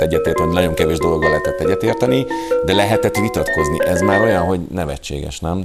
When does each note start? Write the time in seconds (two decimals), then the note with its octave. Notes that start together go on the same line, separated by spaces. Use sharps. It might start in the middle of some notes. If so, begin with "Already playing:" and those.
Already playing: C#5
0.14 A#4
0.26 D5
0.36 F#4
0.58 C#5
0.79 A#4
1.01 F#4
1.22 F#4 E5
1.45 C#5
1.65 A#4
1.87 E4
2.08 B4
2.30 E4
2.51 B4
2.73 E4
2.95 B4
3.15 F#4 F#5
3.37 C#5
3.48 E5
3.58 F#4
3.80 C#5 D5
3.96 D5
4.02 F#4
4.12 E5
4.23 C#5
4.29 D5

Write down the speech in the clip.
egyetérteni, vagy nagyon kevés dologgal lehetett egyetérteni, de lehetett vitatkozni. Ez már olyan, hogy nevetséges, nem?